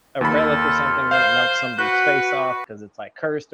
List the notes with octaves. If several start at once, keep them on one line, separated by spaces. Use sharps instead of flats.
D#2 F4 A4 B5
C5 F5
F#4 B4 F#6